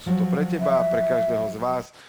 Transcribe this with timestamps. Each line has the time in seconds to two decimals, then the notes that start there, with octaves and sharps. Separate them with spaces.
0.06 F3 F#3
0.60 E5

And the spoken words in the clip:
sú to pre teba a pre každého z vás,